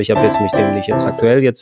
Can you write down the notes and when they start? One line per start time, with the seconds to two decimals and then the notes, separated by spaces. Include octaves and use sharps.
0.15 D3 C4 E4 E5 A5
0.34 E5 A5
0.53 D3 C4 E4 D5 G5
0.91 C3 E3 C4 E4 E5 A5
1.18 A4